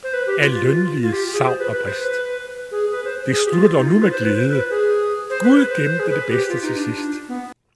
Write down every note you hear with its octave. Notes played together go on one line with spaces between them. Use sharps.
C5
B4
G4
F4
F4
F4
G4
G4
G#4
C5
B4
B4
C5
B4
G#4
B4
C5
G#4
G4
F4
F4
D#4
F4
B4
C5
B4
C5
B4
G#4
C5
B4
B4
C5
G#4
B4
G4
F4
D#4
D4
B3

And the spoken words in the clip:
af lønlige savn og brist. Det slutter dog nu med glæde. Gud gemte det bedste til sidst.